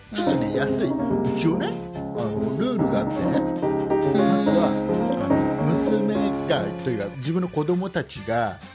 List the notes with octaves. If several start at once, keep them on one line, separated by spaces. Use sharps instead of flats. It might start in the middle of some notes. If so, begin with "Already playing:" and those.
F4
C#2 C4 D#4
G#3 C4
C3
C#4
D#4
A#3 C#4
C#2 G3 A#3
F3
C#2
G#3
C3 G#3
G#3
C#2 G3 A#3
D#4
C#4
F3 C4 D#4
C4 D#4
C#2 D#4 G4
D#4 G4
C#3
G4
C#4 F4
C#2 C4 D#4
F3 G#3
A#3
C4
C#4
C#2 C4 D#4
A#3 C#4
C#3
C4 D#4
C#2 C#4 F4
F3